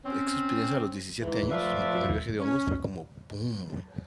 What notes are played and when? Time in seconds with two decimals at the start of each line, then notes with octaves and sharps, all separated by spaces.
0.05 C4 C#4
1.21 G#2 E3
1.50 F3 A3 F4 B4 D5 E5
2.40 C#4